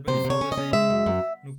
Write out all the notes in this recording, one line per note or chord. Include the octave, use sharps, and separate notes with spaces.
C3 C5
C3
C#5
C#4
D#5
C#4
G#3 E5
F#2
F#2